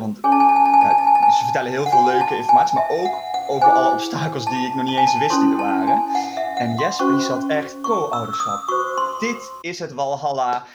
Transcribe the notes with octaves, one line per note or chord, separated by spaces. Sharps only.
C#4 G#4 C#5 G#5
A5
G#5
A5
G#5
A5
G#5
A5
G#5
A5
G#5
A5
G#5
F#5
F#4 C#5 G#5
A5
G#5
E5
F#5
F#5
E4 G#4 C5 G#5
A5
A5
G#5
A5
C#4 E4 A4 C#5 C6
A5
G#5
F#5
E5
F#5
C6
C#4 F#4 C5 C#6
C#6
E6
E6
D#6
F#4 C5 C#6
C6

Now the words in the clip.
Want ja, ze vertellen heel veel leuke informatie. Maar ook over alle obstakels die ik nog niet eens wist die er waren. En Jesper die zat echt co-ouderschap. Dit is het Walhalla.